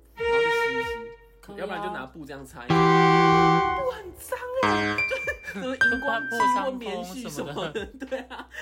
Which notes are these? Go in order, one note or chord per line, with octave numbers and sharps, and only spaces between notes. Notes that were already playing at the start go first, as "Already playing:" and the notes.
A#4
E3 F#4 G4 F#5 C6
G#2
D7
G6
B5